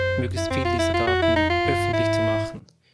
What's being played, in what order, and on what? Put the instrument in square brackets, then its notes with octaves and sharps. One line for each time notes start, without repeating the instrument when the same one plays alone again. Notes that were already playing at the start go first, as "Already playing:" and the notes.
Already playing: [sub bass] F#2 [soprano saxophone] C5
[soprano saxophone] E4
[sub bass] F2 [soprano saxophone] C4
[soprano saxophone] F4
E4
F4
[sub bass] F2 [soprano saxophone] F#4
[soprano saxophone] E4
D#4
F4
[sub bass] F#2
G2
[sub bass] G#2 [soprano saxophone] E4